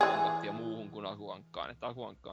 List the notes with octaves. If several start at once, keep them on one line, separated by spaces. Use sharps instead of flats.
E3 G#4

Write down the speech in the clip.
kontaktia muuhun kuin Akuankkaan. Että Akuankka